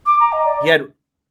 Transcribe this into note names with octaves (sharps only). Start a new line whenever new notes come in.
D6
A#5
D#5
D5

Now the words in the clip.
he had,